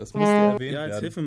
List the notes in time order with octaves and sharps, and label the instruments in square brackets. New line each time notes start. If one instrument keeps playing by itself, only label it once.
[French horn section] G#3